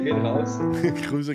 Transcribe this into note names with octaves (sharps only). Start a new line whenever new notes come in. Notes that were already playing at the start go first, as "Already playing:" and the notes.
Already playing: C4
A2
B3
E3
D4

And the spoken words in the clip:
gehen raus. Grüße